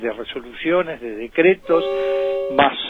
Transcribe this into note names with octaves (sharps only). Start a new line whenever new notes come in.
G4 C#5